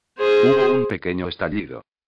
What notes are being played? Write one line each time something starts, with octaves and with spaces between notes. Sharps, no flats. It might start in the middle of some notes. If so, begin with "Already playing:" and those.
G#4 C5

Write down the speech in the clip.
Hubo un pequeño estallido.